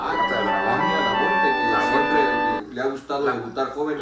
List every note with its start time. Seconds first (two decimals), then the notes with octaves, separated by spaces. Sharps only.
0.11 G3 C#4 G4 B5
0.44 A5
0.79 B5
1.14 A5
1.48 B3 D4 G4